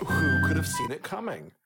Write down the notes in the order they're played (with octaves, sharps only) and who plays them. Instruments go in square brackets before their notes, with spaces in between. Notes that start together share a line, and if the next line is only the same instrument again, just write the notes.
[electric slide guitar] F#2 C3 D#3 [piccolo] G6
[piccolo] B5